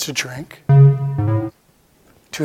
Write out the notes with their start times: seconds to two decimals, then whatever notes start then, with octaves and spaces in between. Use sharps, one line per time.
0.69 C#3
1.18 G#2
1.28 A2